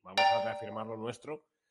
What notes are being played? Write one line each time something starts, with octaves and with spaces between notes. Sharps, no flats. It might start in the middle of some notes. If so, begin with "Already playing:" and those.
D5 G5 A#5